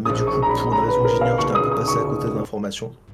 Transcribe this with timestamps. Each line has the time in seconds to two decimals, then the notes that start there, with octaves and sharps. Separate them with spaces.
0.05 A#1 A#2 G#3 C#4 D#6
0.27 C#6
0.42 A#5
0.49 B5
0.72 A#5
0.88 B4
1.05 A#4
1.21 F5
1.37 C#2 B2 A#3 D#4 C#6
1.55 D#6
1.71 D#6
1.88 C#6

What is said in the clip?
mais du coup, pour une raison que j'ignore, j'étais un peu passé à côté d'informations.